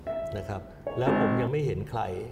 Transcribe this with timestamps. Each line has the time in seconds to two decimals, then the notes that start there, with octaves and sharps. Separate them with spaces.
0.07 E5
0.87 C#5
1.07 G#1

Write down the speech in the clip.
นะครับแล้วผมยังไม่เห็นใคร